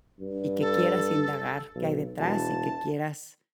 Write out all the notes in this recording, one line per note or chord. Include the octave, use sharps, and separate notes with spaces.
G2
A4
B1
E1 A5